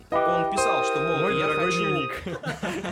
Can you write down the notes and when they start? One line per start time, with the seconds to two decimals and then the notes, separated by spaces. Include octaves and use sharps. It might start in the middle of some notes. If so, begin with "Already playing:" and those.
0.12 E4 G4 B4 D#5
0.58 A#4 C5 D#6